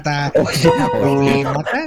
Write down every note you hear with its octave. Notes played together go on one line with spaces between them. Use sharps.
B4 A#5
C#3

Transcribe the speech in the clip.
τα, προβλήματα,